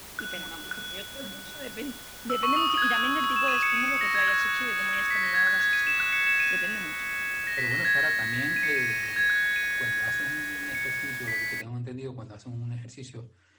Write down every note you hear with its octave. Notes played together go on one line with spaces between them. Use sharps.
F#6
F#6
E6
C#6
D#6
D#6
G#6
F#6
E7
D#7
C#7
D#7
C#7
A#6
G#6
F#6
F#6
C#7
B6
A#6
G#6
F#6
G#6
D#7
E7
F#6
C#7
E7
D#7
A#6
B6
A#6
G#6
A#6
D#7
C#7
D#7
D#7
A#6
G#6
F#6
D#7
C#7
B6